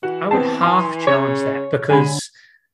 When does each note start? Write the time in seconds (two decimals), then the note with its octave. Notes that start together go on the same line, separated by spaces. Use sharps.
0.03 E3 F#4
0.31 B3 C4 A5 C7
0.63 G#5 C6
1.07 C#3 C#5
1.90 D3 G#3 G#5 B5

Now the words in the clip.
I would half challenge that because